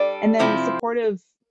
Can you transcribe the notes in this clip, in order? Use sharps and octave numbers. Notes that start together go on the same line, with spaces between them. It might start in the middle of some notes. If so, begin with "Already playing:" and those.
Already playing: G3 D4 A4
C3 F3 C4 E4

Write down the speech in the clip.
and then supportive